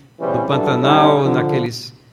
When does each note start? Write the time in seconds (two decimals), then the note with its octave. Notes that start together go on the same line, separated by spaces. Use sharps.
0.19 C#3 E3 G3 C4 C#4
0.50 G2 F#3 D4 E4 A4
0.82 G3 A3 C#4 D#4
1.23 D3 F3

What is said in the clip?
no Pantanal, naqueles